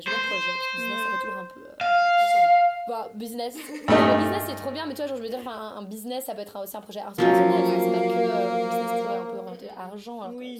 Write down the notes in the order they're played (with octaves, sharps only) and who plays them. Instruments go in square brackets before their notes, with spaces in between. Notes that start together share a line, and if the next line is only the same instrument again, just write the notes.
[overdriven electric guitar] C5
F5
[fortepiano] G2 A#2 A3 D#4
[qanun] F3 F#3 C#4 [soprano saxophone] A#3